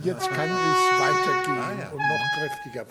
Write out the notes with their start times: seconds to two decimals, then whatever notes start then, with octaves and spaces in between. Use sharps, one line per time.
0.19 F#4
1.99 G#5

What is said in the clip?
jetzt kann es weitergehen Ah, ja. und noch kräftiger